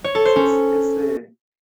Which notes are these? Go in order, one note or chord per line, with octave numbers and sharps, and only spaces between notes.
C#5
A4
C5
C#4